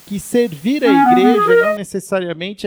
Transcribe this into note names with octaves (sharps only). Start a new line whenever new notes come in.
C#4
B3
B3
G#4
A#4
D#5